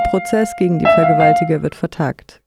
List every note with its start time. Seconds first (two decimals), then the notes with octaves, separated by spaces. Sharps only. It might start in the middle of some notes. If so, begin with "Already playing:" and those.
Already playing: F5
0.85 E5
1.03 F5
1.20 F5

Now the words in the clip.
Prozess gegen die Vergewaltiger wird vertagt.